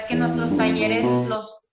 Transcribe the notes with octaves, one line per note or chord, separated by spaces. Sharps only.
E2
E2
G2
F2
A2
B2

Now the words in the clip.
es que nuestros talleres los